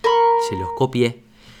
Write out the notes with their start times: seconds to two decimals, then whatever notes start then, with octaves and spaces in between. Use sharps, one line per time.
0.04 A#4 B5 C#6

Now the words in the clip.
Se los copié